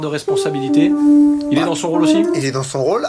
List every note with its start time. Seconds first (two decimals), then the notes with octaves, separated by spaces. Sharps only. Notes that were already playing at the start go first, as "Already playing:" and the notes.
0.28 G4
0.68 D4
0.90 D4
1.93 D#4
2.03 D#4
2.14 E4
2.24 F4